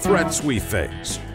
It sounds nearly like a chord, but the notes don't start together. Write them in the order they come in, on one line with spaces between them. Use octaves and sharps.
F#3 E4 D#3